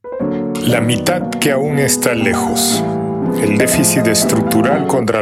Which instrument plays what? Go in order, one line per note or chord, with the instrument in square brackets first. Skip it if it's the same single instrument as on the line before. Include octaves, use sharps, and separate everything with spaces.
[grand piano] B4
C5
D3 F#3 A#3 C#5
D#3 F#3 B3 D5
B2 F#3 A#3 F5
B2 G#3 B3
A#2 G3 A#3 G5
F#5
F5
F#5
A2 E3 G3 F5
C#3 F3 G#3 B3
D#5
A2 F3 G#3 E5
D#5
A2 E3 G3 B3 E5
F5
C#3 F#3 A3 F#5